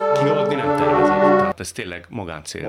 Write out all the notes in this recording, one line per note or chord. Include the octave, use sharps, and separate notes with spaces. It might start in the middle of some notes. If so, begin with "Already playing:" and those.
Already playing: G3 A4
C#3
C#3
D4
G4
G3 F#4
C#3 F#4